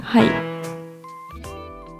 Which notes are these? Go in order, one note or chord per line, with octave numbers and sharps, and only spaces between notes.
B2 E3 G#3 C#4 E4 A#4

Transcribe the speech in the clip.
はい。